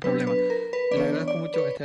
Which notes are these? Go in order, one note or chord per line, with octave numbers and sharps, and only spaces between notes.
F#3 B3 D4 B4
B4
A#4
B4
D5
E3 B3 D4 C#5
D5
B4
C#5